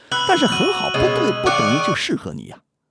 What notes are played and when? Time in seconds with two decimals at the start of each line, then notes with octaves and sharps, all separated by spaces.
0.12 B4 E6 F#6 F#7
0.52 F#4 D#7
0.94 B2 G#3 C#4
1.46 D#3 D5 F5 C#6 F#6 C#7